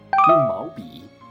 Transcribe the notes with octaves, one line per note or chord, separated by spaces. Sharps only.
G5
D6
D#6
E5